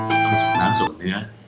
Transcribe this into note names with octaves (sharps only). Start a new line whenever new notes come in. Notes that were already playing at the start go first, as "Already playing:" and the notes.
Already playing: A2
E3 G5
E4
B2 A5